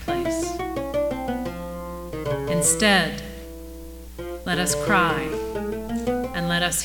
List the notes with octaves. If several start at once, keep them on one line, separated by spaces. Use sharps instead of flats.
F4
E4
F4
F#4
C#4
D4
C4
B3
F3
D#3
D3
C#3
D3
E3
F3
D3
D3
E3
D#3
A3
G#3
A3
A#3
B3
C4